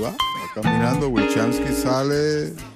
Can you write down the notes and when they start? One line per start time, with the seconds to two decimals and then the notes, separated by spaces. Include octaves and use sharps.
0.20 C6
0.64 A#2 E3 B3 A5
1.18 C#4 D4 G#4 A#4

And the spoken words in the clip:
va, va caminando, Wilchansky sale.